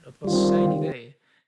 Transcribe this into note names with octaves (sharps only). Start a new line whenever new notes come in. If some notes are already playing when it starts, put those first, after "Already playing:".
D#3 G3 C4 F4